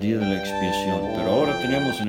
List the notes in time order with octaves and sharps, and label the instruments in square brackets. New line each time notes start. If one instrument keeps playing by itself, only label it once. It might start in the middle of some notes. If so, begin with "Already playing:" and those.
Already playing: [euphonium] G2
[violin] G5
A5
[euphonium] A2 [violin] G5
[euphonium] F2
F2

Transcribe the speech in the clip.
día de la expiación. Pero ahora tenemos en